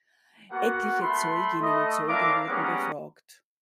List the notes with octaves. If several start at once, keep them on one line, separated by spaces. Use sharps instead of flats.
A#3 B3 F#4 F#5
A3 B5 C6
A3 D#5
C4 D4 E4 A#4 F5 D6
G3 A#3 B3 C#4 G#4 F#5